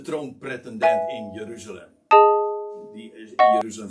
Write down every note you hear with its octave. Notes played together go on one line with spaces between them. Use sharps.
B4 E5 G#5
G#4 D#5 A5 D#6
D#5 F#5 C#6